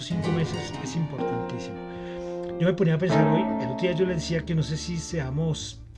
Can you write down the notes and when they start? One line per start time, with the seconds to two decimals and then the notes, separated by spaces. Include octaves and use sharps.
0.10 G2 G#3 B3 D#5
0.22 F4 G4 B4 C5 F#5
0.40 A2
0.54 D5 F#5 A#5
0.73 C#3 E3 C4 D#4
1.18 F3 C4 A#4
3.10 A3 C#4 D#4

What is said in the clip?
o 5 meses, es importantísimo. Yo me ponía a pensar hoy, el otro día yo le decía que no sé si seamos